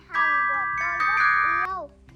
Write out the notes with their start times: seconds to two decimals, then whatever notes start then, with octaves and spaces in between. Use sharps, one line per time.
0.14 B5 D6 G6 G#6 B6
0.78 A6 C#7
1.00 D#6 G6 A#6 C#7
1.17 D6 F#6 G#6 C7 D7